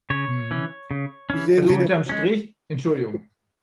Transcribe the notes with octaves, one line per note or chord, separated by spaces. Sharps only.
C#3 C#5
E3 C#4
C#3
E3 C#4
C#3
G#3 C#4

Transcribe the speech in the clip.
Mhm. Wie sehen also unterm Strich, Entschuldigung.